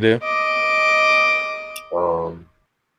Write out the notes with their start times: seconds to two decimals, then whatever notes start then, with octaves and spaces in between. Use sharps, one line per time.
0.23 D#5 D6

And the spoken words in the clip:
do? Um,